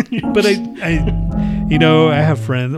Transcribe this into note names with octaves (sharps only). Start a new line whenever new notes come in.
A#3 C#4
G1 E3
F#1 C2 E3 G#3
B2 B3
A2